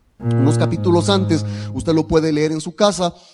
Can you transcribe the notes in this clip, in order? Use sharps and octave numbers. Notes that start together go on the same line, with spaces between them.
A#2
G#2